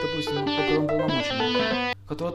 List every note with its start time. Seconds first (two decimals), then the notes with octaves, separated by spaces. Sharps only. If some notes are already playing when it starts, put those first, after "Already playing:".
Already playing: B4
0.27 A4
0.36 G4
0.47 D4
0.57 G4
0.68 F#4
0.77 D5
0.89 E5
0.99 C5
1.09 E4
1.20 D4
1.30 C4
1.40 B3 A4
1.55 B4
1.59 A3
1.70 B3 C5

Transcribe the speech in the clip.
допустим, оперуполномоченного, которого